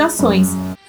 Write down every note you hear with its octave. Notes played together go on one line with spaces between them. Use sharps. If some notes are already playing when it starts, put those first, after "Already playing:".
Already playing: G#3
F#2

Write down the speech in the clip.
ações.